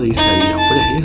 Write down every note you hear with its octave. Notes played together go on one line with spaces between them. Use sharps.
D#4
A5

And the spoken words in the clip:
de irse a vivir afuera es